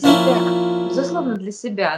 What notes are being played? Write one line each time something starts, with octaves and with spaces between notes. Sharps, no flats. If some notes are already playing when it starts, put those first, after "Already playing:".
A#2 F3 A#3 C#4 E4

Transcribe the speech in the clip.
себя. Безусловно, для себя.